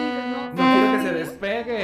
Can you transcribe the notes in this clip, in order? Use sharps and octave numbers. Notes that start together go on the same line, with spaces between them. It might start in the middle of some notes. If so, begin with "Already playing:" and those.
Already playing: B3
C4